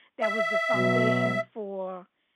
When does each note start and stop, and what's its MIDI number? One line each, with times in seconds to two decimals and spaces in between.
0.21 1.40 76
0.74 1.36 47
0.74 1.36 54